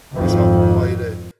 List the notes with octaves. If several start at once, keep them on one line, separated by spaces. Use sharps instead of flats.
G#1 F2